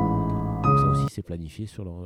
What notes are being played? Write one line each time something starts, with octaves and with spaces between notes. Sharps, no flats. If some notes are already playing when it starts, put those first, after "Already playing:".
Already playing: A1 G#2 E3 G#3 B5
C#2 C#3 G#3 C#4 D#6